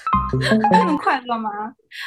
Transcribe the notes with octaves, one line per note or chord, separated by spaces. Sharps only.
E6
C2 C6 D#6
C3
A3
G#5
F#3 A5
C6